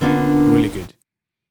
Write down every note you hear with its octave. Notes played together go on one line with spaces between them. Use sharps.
D3 A#3 B3 C#4 D4 F4